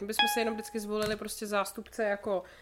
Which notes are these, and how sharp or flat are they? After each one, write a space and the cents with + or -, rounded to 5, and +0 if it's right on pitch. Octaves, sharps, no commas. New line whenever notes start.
G#5 +0